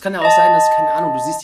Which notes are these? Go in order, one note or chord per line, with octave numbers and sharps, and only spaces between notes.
D#5 A5